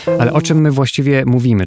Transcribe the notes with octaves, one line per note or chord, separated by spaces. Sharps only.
E3 C5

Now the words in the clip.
Ale o czym my właściwie mówimy?